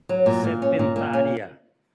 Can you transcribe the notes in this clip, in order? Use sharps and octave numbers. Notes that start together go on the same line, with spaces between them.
F#3
A#2
A#2
C#4
A#2
A#2
C#4